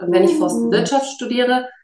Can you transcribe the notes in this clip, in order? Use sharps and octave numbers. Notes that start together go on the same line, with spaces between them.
F4
F4
D#4
A#3
F3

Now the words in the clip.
Und wenn ich Forstwirtschaft studiere,